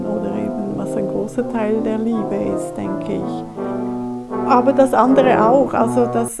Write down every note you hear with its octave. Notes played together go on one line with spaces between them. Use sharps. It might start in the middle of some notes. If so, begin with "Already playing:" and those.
Already playing: C3 F3
A3 B3
C3 D#3
B2 A#3 C4
C4 D4
C3 D#3 E4 F#4
D#4 F4
A2 E3 D4 E4
A3 B3
B2 G3 A3
B2 G3 A3
A2 E3 F#3 G#3
B2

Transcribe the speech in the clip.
mhm. oder eben was ein großer Teil der Liebe ist, denke ich. Aber das andere auch, also dass